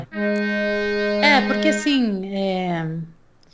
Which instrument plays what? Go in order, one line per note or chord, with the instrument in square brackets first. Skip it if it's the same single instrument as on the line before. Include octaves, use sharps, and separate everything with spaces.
[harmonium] G#3 [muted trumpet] D#4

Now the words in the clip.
né? É, porque assim, é,